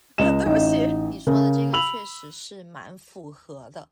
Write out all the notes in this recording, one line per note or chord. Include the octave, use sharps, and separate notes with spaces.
C#2 D#5 E7
A1 D#4 D#5
C#3 A#4
B5 E6 F7 F#7